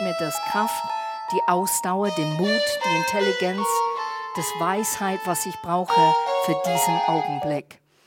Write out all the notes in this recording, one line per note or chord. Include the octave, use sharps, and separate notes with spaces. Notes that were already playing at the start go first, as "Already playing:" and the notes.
Already playing: E5
G#5
A5
A#5
A5
A#5
D#5
D5
C5 A#5
B4
A#4 C#6
A4 C6
G#4 B5
A4
A#4 G5
C#5 F#5
G#4 F5
A#5
A5
G#5
G5
F#5
D5